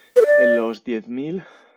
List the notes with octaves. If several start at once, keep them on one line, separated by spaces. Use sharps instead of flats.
B4
A4
D5